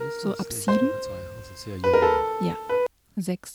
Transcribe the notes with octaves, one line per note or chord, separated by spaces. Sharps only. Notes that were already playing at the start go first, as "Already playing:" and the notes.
Already playing: A#4
C5
B4
A#4
A4
B4